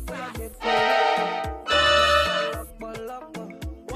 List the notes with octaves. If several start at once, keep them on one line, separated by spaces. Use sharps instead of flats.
A4 A#4 D#5 E5 F#5 G5
D5 D#5 E6 F#6 A6